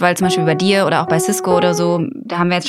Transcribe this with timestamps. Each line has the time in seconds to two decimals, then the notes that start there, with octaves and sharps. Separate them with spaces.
0.23 F#4
1.08 F#4
1.51 G#4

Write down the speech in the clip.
Weil zum Beispiel bei dir oder auch bei Cisco oder so, da haben wir jetzt